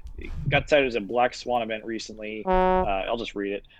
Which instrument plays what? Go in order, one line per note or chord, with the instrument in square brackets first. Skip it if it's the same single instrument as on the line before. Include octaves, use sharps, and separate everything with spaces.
[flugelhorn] F#3